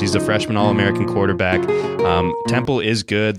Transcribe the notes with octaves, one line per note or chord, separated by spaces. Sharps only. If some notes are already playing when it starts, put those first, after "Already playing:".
Already playing: F#2 C#3 F3
D#4
A#2 F3
F#2 C#3 F#3 F4
G#4
G#4
A#4
A#2 F3